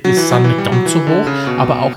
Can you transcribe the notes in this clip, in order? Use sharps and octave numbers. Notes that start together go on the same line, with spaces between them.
F#3
E3
F#3
E3
G3
F#3
E3
D3
C#3
B2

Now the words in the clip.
die sind nicht ganz so hoch, aber auch